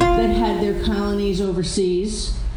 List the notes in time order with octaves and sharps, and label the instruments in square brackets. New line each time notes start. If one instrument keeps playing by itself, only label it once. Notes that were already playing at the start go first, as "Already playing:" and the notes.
[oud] F4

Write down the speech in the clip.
that had their colonies overseas,